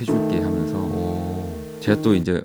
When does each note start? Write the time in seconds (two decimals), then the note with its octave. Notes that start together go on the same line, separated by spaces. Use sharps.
0.08 D#3 A3
1.87 D#3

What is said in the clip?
해줄게 하면서 오. 제가 또 이제